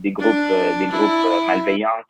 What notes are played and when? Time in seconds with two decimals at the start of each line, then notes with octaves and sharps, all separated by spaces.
0.19 D4
0.90 E4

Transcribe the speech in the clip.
des groupes, euh, des groupes euh, malveillants